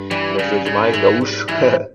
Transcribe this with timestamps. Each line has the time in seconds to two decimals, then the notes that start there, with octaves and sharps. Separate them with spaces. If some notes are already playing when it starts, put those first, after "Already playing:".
Already playing: G2
0.11 E3 G3
0.38 C#3 G3
0.65 G#2 C#3
0.93 G#2 E3
1.21 G3
1.48 E3 E4